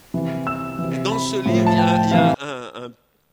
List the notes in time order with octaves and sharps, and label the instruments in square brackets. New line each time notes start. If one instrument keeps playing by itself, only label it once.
[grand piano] C3 E3
E6
E3
C3
B5
A2 F3
A5
G5
G5
C3 E3 F5